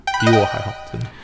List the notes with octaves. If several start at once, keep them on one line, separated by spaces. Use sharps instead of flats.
G5
B5
F#6
D#5
G5